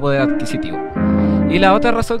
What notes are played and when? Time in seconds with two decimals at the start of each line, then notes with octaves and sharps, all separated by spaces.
0.19 D4
0.28 D#4
0.51 D#4
0.73 G4
0.96 F2 D#3 G#3 C4 D#4
1.19 D4
1.42 D4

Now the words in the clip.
poder adquisitivo. Y la otra razón